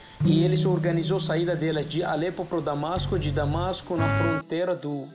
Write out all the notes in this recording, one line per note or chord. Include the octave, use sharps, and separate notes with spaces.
D#3 F#3
F#1 B2
G1 G#2 B3 C#4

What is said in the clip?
e eles organizou a saída delas de Alepo para Damasco, de Damasco na fronteira do